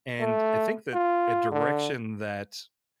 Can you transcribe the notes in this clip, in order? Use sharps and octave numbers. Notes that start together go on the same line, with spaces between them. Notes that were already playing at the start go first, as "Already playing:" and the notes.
A3
F4
D3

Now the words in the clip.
And I think that a direction that